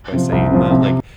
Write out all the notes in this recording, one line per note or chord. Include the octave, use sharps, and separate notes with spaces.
C3 F3
C2
C3 F3
C3